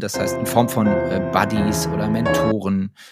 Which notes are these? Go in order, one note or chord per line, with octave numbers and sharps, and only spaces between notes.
E2 C3 F3 C5
E2 C3 F3 C5
D#2 C#3 E3
D#2 C#3 E3 C#5